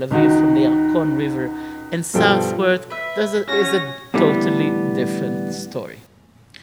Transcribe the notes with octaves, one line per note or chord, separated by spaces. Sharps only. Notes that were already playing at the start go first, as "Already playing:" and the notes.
C#2 D#3 D#4 F#4
G2 B2 F3 A4 G5
B4 E5
C#4 F#4 C#5 A#6
A2 D3 E3 G3 B3